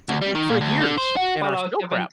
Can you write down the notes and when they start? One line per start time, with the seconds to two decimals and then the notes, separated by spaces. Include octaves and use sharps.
0.09 D2
0.22 G3
0.35 D#3
0.49 A#2
0.61 D2
0.80 D3
0.98 C5
1.16 F#4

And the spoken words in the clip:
for years and are Fallout still crap.